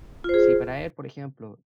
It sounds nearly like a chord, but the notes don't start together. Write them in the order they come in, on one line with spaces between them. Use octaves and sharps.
F4 C5 G#4